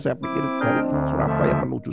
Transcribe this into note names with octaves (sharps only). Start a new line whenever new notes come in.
C4 E4 D6
D4 G#4 A#4 G5
D2 D3
D#2 F3 A3 E5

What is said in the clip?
saya pikir dari Surabaya menuju